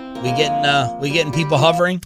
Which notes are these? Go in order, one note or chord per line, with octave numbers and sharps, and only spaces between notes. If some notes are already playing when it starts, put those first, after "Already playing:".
Already playing: C4 E4
A#3
G#3
F3
G3
G3
F3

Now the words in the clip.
We getting uh we getting people hovering.